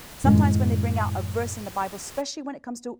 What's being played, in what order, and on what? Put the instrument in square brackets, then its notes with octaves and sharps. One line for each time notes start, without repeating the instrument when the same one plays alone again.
[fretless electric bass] F#2 A2 D#3 G#3